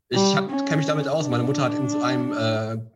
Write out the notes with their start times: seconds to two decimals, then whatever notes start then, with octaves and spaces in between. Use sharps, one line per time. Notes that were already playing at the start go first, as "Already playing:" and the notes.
0.14 G3
0.50 C#4
1.21 D4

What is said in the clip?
Ich kenne mich damit aus. Meine Mutter hat in so einem äh,